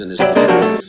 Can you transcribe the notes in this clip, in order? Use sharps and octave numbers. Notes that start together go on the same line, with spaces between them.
G2 F#3 G4 B4 D5 E5
C#3 G#3 A#3 D4
F3 F#3 A#3 D4 F#4 G4
A3